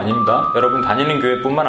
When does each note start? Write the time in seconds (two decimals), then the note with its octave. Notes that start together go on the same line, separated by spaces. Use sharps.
0.11 D6
0.27 D#6
0.44 D#6
0.60 E6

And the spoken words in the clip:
아닙니다. 여러분 다니는 교회뿐만